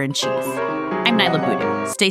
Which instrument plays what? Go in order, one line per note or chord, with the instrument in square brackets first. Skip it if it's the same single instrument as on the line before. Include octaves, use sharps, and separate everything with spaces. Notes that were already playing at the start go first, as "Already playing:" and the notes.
[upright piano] C3 G#4 C5
C3
A#4 C#5
D#3
F#3 G#4
G#4 C5
C3
D#5 F#5
C3
C#5 F5
G#2 A#4 C#5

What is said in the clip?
in chief. I'm Niala Boodhoo. Stay